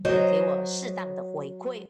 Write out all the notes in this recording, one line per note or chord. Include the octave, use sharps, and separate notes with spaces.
F#3 C5 D#5